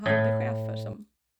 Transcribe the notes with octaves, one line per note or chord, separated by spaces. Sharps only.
A2